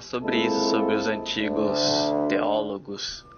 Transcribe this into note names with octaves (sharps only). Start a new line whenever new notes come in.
G#3 A#3 C4 E4 F4 A4
D2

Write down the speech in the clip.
sobre isso, sobre os antigos teólogos